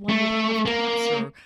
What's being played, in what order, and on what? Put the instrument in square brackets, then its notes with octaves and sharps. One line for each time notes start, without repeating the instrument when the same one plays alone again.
[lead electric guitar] A3
A#3